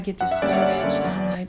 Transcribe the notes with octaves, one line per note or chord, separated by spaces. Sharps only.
F#2 F#5
E5
D3 G3 A#3 C#4 D5
C#5
F#2 D5
D3 G3 A#3 C#4
E2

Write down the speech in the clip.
get discouraged and I'm like,